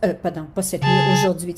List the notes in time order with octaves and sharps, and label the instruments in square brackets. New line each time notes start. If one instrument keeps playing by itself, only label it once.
[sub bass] C#3 [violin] G#4 A5